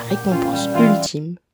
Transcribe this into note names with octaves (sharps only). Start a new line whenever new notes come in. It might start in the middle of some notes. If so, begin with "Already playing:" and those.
Already playing: A#2
G4
C#4 F4
G3
E3 F4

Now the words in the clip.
récompense ultime